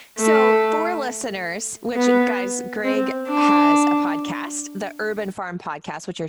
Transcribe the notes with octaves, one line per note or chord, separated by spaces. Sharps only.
A3
B3
C4
D4